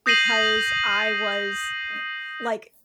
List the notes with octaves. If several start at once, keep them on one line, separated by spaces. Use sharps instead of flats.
D#6 G6 A#6 C7 D#7 F#7